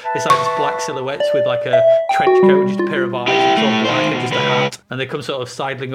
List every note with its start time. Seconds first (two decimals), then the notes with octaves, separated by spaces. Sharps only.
0.03 B4 E5 A5
0.30 C#6
1.20 D5
1.73 E5
2.09 G5
2.27 F#4
2.43 G3
2.79 F4
3.28 E4 G4
3.57 A2 A3
3.85 D#3 C5
4.15 B2
4.32 C#2 B4